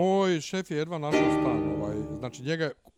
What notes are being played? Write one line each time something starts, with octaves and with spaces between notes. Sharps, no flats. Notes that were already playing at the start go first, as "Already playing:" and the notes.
D2 D#3 D4 G4 D#5